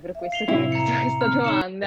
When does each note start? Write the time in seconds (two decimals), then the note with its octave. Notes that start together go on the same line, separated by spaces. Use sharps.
0.15 E5 F5
0.32 C7 F7 G7
0.48 A2 C3 C4 E4
0.72 A#5 C#7
1.21 D3 C4 B5 F6
1.44 D#4 C#5 B5 C#7 E7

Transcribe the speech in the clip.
per questo che mi hai fatto questa domanda.